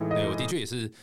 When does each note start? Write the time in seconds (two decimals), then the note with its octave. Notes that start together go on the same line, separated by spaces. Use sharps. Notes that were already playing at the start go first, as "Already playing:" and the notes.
Already playing: A2 E3 G#3 D#4
0.11 D#5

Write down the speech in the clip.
对，我的确也是，